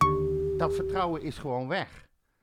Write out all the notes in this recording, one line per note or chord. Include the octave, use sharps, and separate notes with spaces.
D#2 D3 G4 C#6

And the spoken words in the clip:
Dat vertrouwen is gewoon weg.